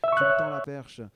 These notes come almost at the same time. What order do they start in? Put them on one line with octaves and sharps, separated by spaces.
E5 E6 C#6 F#6 C#5